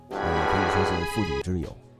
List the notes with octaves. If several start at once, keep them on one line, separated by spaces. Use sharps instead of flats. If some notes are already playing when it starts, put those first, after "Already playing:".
A1 G2 B2 G#4 G#5 B5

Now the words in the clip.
啊，也可以说是妇女之友。